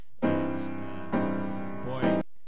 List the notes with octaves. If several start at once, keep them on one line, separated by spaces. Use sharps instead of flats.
G2 E3 G3 C4 D#4
G2 E3 G3 C4 D#4
E3 G3 C4 D#4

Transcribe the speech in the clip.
and uh, boy,